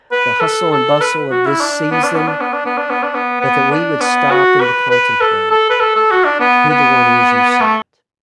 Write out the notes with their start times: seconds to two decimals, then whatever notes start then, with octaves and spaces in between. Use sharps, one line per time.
0.11 B4
0.40 A4
0.72 A4
1.01 B4
1.31 F#4
1.46 E4
1.61 D4
1.91 B3
2.03 D4
2.15 B3
2.27 D4
2.41 B3
2.53 D4
2.66 B3
2.77 D4
2.90 B3
3.03 D4
3.14 B3
3.41 B3
3.71 D4
4.01 B3
4.30 F#4
4.61 B4
4.91 B4
5.21 A4
5.51 A4
5.70 B4
5.80 A4
5.96 A4
6.11 F#4
6.25 D4
6.40 B3
6.70 B3
7.61 A3